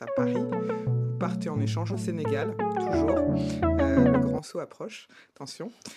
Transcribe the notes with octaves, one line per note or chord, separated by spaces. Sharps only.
C#5
B2 B3 B4
A4
F#3 A3 A4
A4
B2
F#3 A3
A2
F#3 A3
A2 A4
A4
F#3 A3 G#4 G#5
F#4 F#5
D5
E2 E4 E5
C#5
D4 D5
C#3 F#3 A3
E2 E4 E5
C#4 C#5
C#3 F#3 A3 B3 B4
C#5
B3 B4